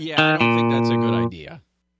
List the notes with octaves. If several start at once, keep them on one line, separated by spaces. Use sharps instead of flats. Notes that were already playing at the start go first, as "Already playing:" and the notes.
D#3
A#2